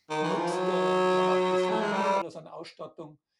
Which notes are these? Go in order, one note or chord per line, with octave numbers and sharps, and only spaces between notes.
D#3
E3
F3
F#3
A3
G#3
G3